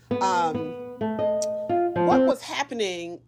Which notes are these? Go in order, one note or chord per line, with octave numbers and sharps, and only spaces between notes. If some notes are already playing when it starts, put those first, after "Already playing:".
B3
B3
A3
D#5
F4
F3
C4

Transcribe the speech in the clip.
Um, what was happening?